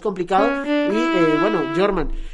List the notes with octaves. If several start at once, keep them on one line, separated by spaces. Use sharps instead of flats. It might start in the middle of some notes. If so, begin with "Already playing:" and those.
C#4
D4
E4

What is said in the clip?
complicado. Y eh, bueno, Jorman,